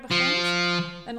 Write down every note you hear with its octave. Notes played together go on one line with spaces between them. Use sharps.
F3